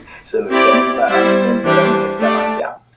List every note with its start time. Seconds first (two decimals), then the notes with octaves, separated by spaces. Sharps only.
0.50 C4 E4 G4 D5
1.07 G3 E4 C5
1.64 E3 G3 D4 G4 C5
2.21 A3 D4 G4 D5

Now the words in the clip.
se lo decía a mi, a mi mentora y me decía, Marcia,